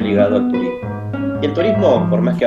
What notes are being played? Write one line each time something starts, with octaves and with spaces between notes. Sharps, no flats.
G2
B3
B4
G#2
C#4
G#2
E5
G#2
F3